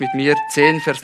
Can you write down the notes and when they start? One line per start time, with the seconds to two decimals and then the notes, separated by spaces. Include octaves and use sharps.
0.02 G5
0.32 A5
0.62 A#5